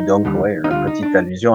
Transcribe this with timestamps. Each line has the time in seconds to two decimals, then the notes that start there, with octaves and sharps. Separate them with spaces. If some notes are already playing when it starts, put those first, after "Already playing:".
Already playing: D#4
0.25 D#2 D3 G3
0.64 D#4
0.71 D2 D3 G3 F4
0.87 D#4
1.03 D4